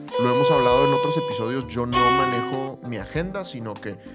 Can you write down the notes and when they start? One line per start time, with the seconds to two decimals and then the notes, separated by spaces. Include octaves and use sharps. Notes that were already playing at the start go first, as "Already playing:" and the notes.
0.12 B4
1.92 F#4